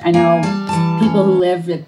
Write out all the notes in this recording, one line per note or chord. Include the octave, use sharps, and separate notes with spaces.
A#3 G#5
G3 A5
E3 A5
C#4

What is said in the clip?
I know people who live